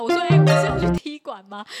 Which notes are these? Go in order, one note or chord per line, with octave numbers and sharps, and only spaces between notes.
F4 F5
D#3 G4
C#5 D#5 F5 A5 F6 B6
C2
F3